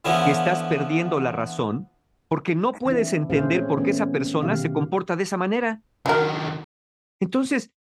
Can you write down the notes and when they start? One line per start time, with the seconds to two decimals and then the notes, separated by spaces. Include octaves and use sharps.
0.05 D3 E3 F3 B3 C#4 E4
2.85 E3 C4 D4 E4
3.30 A#2 C#4 E4 G#4 C5 F5
3.51 A3 C4 C#5
3.77 E3 A3 B3 C#4
4.40 B2 D#3 F#3 E4 G4 F5
6.06 D3 D#3 F#3 A#4